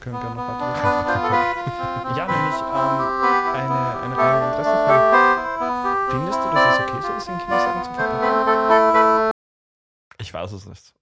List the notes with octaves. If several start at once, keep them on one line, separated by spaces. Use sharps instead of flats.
B3
B3
D4
B3 B4
F4 C5
A4
F4 B4
F4
C4
C4
C4 B4
E4
C4
G4
B3 B4
E4
B3
G4
A3 A4
D4
A3
G4 A4
B3 C5
E4
B3
G4
C4
E4
C4 D5
G4
F4
F4
B3 D5
B3
A3 C5
C4 B4
A3 A4
E4 A4
A3 B4